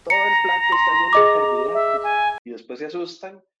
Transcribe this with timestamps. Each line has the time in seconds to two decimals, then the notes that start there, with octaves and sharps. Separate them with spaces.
0.10 A#5 C#7
0.72 C6
1.13 G#4 D#5 D6
1.74 E5
2.04 G#5